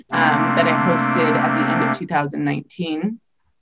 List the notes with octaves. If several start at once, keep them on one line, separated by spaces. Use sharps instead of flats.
C3 A3 A#3 C4 D4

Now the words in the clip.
um, that i hosted at the end of 2019